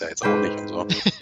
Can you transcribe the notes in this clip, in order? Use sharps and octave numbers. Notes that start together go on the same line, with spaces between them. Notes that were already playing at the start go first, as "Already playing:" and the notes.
G#2 B4 C5 G5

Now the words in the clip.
ja jetzt auch nicht und so.